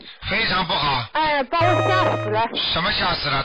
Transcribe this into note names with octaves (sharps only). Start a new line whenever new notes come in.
A2 D#5